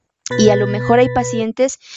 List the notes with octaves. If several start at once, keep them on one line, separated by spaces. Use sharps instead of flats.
B2 B4 B5 A6 B6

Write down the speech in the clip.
Y a lo mejor hay pacientes